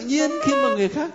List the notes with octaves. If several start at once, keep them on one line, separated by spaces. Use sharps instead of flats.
C#4
D5
D#5
C#5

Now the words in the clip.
nhiên khi mà người khác